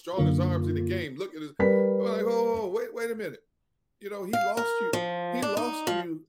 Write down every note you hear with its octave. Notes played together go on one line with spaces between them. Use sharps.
F#2 D3 A#3 F4
G3 A#4 B4 B6
F5
A#4
F3
D4
D#4
F3